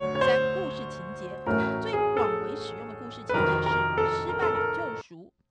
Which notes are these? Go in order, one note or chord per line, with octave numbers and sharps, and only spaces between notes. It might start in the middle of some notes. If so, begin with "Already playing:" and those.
Already playing: D2 D3 F#3 C#5
C#5
C5
A1 A2 F#3 A3 C#4 A#4
G#4
A4
B4
F2 C3 D#3 F#3 A#4
A#4
A4
A#4
A4
A#4